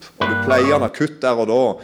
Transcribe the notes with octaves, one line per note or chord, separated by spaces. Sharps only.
G2 G3 A#3 B4
C#5
D#5
C#5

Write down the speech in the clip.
og du pleier han akutt der og da.